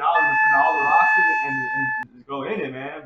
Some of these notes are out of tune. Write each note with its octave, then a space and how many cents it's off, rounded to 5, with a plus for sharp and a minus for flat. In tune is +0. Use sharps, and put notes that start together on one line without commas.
A5 -25